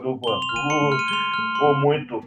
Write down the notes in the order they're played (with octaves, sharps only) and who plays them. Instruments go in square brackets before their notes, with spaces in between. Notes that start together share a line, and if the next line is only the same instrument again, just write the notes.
[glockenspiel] G7
C6 F7
F7
F6
D#7
C6 C#7
F6
D#7
G7
C6 F7
F6
C6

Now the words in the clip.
do Guandu, ou muito